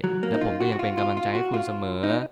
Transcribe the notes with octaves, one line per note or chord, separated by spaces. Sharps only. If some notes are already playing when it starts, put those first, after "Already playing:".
F#3
A#3
D#4
F4
F#4
F#4
F4
F4
F4
F#4
F4
D#4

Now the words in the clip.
และผมก็ยังเป็นกำลังใจให้คุณเสมอ